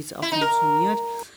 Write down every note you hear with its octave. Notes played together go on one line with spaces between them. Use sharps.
E4
D#4
A#4